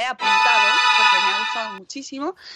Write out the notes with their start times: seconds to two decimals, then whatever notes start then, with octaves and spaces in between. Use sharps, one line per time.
0.22 A5 B5 D#6 E6 F#6 A6